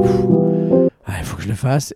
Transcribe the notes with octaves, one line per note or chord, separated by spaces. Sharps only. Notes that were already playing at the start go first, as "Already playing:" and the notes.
Already playing: B2 G3 B3 F4
E3 G3 B3 F4
F3 C4 G4 C5